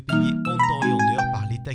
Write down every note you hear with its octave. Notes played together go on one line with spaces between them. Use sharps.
E3 G3 A#3 D#4 F6
B2 E6
B5
A#5
G#3 C4 D#4 F#4 G#5
G#5
B2 G5